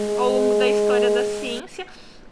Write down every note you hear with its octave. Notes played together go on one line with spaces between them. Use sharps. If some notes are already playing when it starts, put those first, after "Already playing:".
Already playing: G#3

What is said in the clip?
ao longo da história da ciência